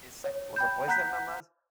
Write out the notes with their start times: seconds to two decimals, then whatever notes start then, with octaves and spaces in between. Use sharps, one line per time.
0.24 C#5
0.56 G5 B5 G6
0.88 F#5 A#5 F#6 G6 B6